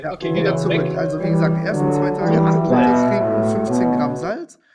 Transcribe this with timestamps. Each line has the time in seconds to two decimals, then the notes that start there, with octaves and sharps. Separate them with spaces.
0.22 C#3 E3 F#4
0.47 C#5
0.71 F#4
0.96 C#5
1.20 E3 G3 G4
1.46 G4
1.70 D3 F#3 D5
1.95 A5
2.20 E3 G3 F#4
2.44 E5
2.69 B2 F#4
2.94 E5
3.18 A2 F#4
3.43 F#4
3.67 B2 C#5
3.93 F#4